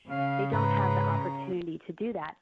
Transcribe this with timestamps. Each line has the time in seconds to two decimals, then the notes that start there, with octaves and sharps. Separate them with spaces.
0.11 C#3 F5
0.53 G#2 B4 A#5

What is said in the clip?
they don't have the opportunity to do that.